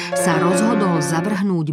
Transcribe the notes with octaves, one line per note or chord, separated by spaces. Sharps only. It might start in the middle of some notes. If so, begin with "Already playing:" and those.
Already playing: F3
C#5 F5
F3
D4 F#4
F3
C#4 F4
F3
F3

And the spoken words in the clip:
sa rozhodol zavrhnúť